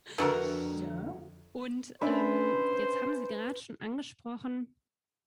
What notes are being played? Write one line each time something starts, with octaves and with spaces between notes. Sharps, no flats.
F2 D3 A3 D4 F#4 A#4 B4
C#4 D4 B4 C5 E5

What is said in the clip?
Ja. Und ähm, jetzt haben Sie gerade schon angesprochen,